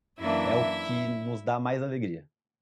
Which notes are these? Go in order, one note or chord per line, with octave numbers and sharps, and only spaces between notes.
F#2 E3 A#3 D4 E4 E5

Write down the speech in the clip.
é o que nos dá mais alegria.